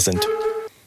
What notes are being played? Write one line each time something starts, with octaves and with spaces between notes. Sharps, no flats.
G#4
A4
A4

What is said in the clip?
sind.